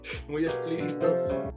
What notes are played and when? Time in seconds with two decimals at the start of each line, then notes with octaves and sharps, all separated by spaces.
0.46 B2 A#3 G4 G#4
0.80 D3
1.01 C3 F3 A4
1.29 C#3 G3 A3